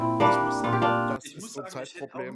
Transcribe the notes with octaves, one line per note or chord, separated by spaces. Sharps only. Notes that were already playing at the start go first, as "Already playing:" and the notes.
Already playing: A#2 C4 E4
G3 A#3 D4
A#2 F4
G4
D4 F4